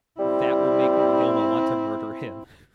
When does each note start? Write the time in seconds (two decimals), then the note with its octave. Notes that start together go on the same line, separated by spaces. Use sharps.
0.19 G3 C4 E4